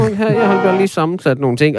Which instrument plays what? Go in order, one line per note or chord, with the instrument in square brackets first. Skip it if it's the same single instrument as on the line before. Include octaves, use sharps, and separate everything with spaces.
[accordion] B2 D#3 B3 [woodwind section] A#4